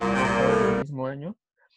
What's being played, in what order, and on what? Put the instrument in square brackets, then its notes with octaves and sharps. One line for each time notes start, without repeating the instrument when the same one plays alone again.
[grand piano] C2 [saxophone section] A#2
[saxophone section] C3
A#2
[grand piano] A#3
[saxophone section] A2
[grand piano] G3